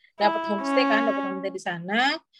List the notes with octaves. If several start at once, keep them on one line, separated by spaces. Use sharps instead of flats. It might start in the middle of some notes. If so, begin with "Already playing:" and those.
E4
C#4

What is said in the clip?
dapat homestay kan dapat homestay di sana